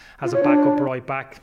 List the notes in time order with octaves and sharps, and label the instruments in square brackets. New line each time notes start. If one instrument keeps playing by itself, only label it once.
[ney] F4
C#5
D4